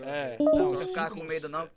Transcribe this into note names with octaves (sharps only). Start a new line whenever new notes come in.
D4
D#5
D4
F#4